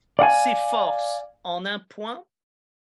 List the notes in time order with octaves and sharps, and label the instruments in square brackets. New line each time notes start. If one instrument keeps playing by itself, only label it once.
[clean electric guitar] D5 F5 F#5 G#5